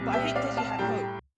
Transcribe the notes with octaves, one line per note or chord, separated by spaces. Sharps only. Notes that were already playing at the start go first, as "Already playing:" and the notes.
Already playing: C2 A#2 G3
E5 G5
D5 F5
F5 A5
A2 G3 G5 A#5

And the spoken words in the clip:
but I think Deji had hope,